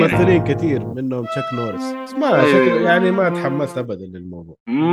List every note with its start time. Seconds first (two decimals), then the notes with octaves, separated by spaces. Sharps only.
0.12 G#1 A#2 D#4 F5
1.28 E5
1.74 C4
2.29 C5
2.81 A#3
3.25 F3